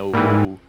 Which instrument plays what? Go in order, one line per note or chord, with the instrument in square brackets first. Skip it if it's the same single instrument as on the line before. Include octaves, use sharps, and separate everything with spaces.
[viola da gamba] G#2 [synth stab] E3 G3 A#3